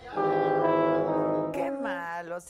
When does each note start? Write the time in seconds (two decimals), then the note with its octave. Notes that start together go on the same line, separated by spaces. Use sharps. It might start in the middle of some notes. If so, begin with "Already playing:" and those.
0.14 G#1 G#2 E3 G4
0.60 E4
1.05 D#4
1.49 C#4